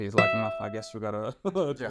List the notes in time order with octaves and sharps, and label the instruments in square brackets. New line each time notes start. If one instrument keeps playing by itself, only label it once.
[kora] E5